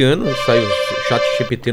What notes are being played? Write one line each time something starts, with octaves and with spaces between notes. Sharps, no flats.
C5 D5